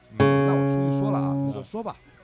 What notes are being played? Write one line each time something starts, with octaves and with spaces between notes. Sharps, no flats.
C#3